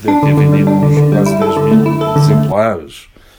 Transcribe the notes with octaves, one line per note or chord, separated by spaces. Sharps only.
D4
D3
D3
G3
D4
D3
D3
G3
E4
A4
D3
A3
E4
A4
D3
A3